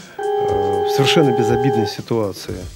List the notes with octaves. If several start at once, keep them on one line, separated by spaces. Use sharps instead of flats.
G4 G#4 G5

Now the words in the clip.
э, в совершенно безобидной ситуации–